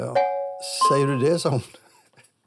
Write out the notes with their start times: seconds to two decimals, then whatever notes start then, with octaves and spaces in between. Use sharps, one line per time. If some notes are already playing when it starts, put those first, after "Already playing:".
0.15 C#5 F#5 G#5
0.81 A4 C6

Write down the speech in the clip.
jag. Säger du det, sa hon.